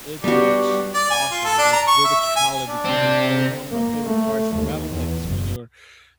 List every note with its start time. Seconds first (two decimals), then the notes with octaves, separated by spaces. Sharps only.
0.24 G3 B3 D4 F#4 G4
0.94 D5
1.10 G#5
1.31 F4
1.44 A4
1.58 D4
1.73 A#5
1.87 C#6
2.04 E5
2.20 E5
2.36 G#5
2.68 D4 D5
2.85 C4 G4
3.33 D5 A#5
3.71 A#3
4.04 A3
4.57 D#2
4.93 E2
5.25 F#1